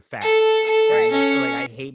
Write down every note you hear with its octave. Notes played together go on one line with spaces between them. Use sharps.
A4
A4
C#4